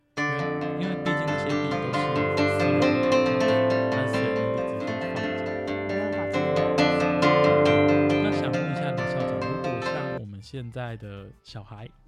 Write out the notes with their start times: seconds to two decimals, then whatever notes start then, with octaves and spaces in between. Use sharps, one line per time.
0.17 D3 D5
0.39 F2
0.61 F2
0.83 G3
1.06 D3 A4
1.27 G2 A4
1.49 G2 G4
1.71 F3 F4
1.93 D3 F4
2.16 G2
2.37 G2 D4
2.60 F3
2.82 F3 C4
3.03 A2
3.12 C4
3.26 F3
3.40 A3
3.48 A2
3.70 G3
3.92 A2
4.13 G3 C4
4.36 A2
4.57 F3
4.80 G2
4.87 A3
5.01 F3
5.16 A3
5.23 G2
5.46 G3
5.67 G2
5.89 G3
6.12 G2
6.33 D3 C4
6.56 F2
6.78 F2 D4
7.00 F3
7.22 D3 F4
7.44 G2
7.65 G2 G5
7.88 F3
8.09 F3 G5
8.32 F2
8.53 F3 F5
8.76 F2
8.98 C3 D5
9.20 F2
9.41 F2 C5
9.64 F3
9.82 G3 A4 C5